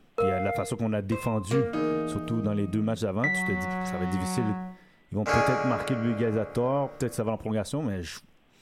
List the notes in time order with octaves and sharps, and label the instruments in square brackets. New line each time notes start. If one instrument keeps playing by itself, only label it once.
[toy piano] A#4 [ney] F5
[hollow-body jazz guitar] C5
[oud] A#3
[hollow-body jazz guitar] E2 [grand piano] D#4
[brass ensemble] F#3 [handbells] B6
[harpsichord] A#2 D3 D#3 C#4 G#4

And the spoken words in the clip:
Puis la façon qu'on a défendu, surtout dans les deux matchs d'avant, tu te dis ça va être difficile. Ils vont peut-être marquer le but égalisateur, peut-être ça va en prolongation, mais je,